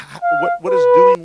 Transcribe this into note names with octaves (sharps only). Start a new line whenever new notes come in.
F5
B4